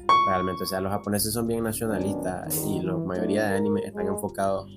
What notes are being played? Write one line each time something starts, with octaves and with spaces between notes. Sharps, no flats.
C#6
D#3 F#3 B3 C#4 D4
E2 D#3
E3
F#3 A3 B3 D4 E4
A#4
G#3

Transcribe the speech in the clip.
realmente, o sea, los japoneses son bien nacionalistas y la mayoría de animes están enfocados